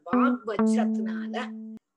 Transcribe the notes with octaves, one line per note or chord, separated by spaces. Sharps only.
B3
A3